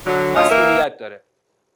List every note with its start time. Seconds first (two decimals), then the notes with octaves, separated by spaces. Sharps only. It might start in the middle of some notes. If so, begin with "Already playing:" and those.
0.06 D3 F#3
0.36 D2 C#4 F4 D#5
0.50 E3 A#3 A#4 E5